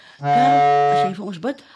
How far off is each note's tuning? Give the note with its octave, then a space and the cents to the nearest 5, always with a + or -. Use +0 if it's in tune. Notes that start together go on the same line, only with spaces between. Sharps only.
D3 -40